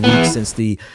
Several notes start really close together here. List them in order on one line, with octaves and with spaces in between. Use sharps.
B3 D#3 E3